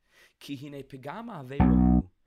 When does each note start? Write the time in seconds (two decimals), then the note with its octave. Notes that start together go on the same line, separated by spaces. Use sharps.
1.59 B1